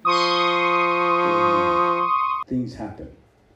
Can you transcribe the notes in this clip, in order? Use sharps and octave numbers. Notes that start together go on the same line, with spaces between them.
F3 C6 C#6 D#6